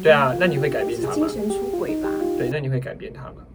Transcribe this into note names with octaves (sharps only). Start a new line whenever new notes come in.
F4
G4
G4
G#4
G4
F4
D#4
G4
F4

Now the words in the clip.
对啊，那你会改变他吗？精神出轨吧。对，那你会改变他吗？